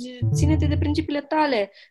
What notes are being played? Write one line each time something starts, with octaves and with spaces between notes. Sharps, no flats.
A2
D3
F2